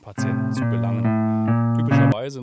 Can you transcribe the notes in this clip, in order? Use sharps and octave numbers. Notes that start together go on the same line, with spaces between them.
A2 C3
C3
A#2
A2
A#2
A#2 C#3